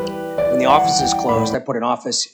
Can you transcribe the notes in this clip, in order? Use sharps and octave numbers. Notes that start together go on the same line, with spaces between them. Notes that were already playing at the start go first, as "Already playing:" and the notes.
Already playing: E3 G3 G4 B4
E3 D5
F#5
E3
G5
A2 B5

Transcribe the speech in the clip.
when the offices closed, I put an office.